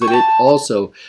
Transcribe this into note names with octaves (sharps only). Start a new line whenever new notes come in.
C#6
G5
A5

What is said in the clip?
that it also